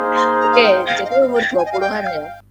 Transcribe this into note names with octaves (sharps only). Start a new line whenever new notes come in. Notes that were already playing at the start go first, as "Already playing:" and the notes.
Already playing: A#3 D#4 G#4 C5
C6
A#5
F5
G5
F5
D#5
F5
G5
G#5
D#5
F5
G5
F5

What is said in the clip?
Oke, jadi umur 20-an ya.